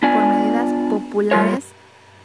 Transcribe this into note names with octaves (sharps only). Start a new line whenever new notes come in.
B3 D4 F4 D5 G#5
G3 A3 F4 A#4 C#5